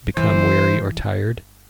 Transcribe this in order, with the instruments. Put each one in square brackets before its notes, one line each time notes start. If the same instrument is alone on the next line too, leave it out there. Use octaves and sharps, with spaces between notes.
[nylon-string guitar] E3 [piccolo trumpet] C5